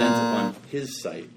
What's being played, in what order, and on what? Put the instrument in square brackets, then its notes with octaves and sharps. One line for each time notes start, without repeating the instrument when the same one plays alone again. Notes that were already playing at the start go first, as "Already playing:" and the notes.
Already playing: [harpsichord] A#2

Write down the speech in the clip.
ends up on his site.